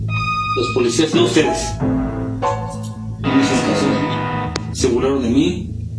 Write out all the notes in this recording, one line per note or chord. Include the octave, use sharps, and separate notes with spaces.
D#6
A#2 G3 F#4
E5 G#5
C2 F2 A2 C4
B4 C#5 F#5 A5 C6
D#3 B3